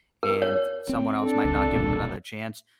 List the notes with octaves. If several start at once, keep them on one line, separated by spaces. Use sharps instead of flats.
A#4
C#5
C4
D4 A4
C#2 C4
E1 C2 A#2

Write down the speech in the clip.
and someone else might not give him another chance.